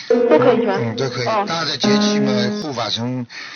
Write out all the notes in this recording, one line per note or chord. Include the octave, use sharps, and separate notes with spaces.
B3
A#3
A#3
B3
B3
G#3